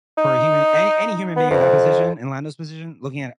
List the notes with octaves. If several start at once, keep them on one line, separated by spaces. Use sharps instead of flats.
D#4
B3
F2